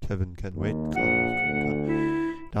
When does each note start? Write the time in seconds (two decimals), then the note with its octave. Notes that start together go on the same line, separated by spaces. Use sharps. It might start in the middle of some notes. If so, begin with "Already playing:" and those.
0.54 D#2
0.95 A#1 F#5
1.45 D2
1.87 E4